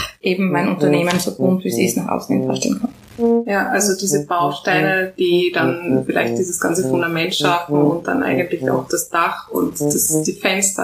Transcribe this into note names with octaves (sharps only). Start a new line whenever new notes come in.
D3
D3
C3
A#2
C3
A#3
G#3
D3
D3
D#3
F3
C3
C3
A#2
C3
D3
D3
C3
C3
D3
D#3